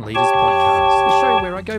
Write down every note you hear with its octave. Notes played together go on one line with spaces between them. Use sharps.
G4 C#5 G5 A5 C#6